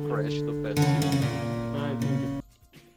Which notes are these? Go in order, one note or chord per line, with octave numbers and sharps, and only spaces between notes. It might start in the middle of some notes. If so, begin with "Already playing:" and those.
Already playing: D3
D3
C#3
C#3
C#3
A#2
C#3